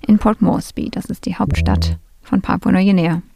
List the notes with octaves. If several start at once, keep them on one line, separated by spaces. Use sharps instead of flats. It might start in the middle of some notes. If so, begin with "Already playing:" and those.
C#3
F2
E2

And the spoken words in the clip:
In Port Moresby. Das ist die Hauptstadt von Papua-Neuguinea.